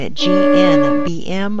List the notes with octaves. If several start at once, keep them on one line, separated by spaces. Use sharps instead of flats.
D4 C#5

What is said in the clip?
at gnbm.org.